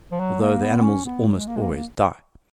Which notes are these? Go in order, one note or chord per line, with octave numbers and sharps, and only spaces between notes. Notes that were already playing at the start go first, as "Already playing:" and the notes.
F3
F#3
A#3
B3
B3
C#4
B3
F#3
G#3
A#3
G#3
A#3
G#3
A#3